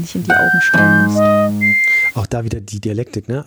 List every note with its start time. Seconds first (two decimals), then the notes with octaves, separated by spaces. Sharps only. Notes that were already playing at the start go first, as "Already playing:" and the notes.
0.30 F#5 G6
0.74 E2 G#2
1.15 D#5
1.62 C7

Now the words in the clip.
nicht in die mhm. Augen schauen musst. Auch da wieder die Dialektik, ne?